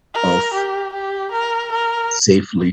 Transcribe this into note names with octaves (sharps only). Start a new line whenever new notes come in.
A#4
G4
G4
A#4
A#4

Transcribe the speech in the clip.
off safely